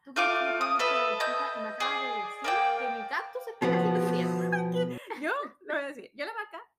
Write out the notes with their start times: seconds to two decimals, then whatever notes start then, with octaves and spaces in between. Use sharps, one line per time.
0.16 A3 F4 F5 D6
0.61 D#6
0.79 A4 B4 E5
1.20 D#5 G6
1.80 G#4 D5
2.44 A#3 D5 G5
3.62 B2 F3 B3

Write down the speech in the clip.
¿Tú crees que yo como una lechuga y me acabas de decir que mi cactus está casi que muriendo? Yo, lo voy a decir, yo la vaca,